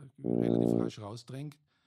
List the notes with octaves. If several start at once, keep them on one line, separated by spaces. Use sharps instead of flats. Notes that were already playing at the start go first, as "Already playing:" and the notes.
A#1